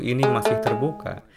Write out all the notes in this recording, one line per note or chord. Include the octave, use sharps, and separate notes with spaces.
G#3
A3
G#3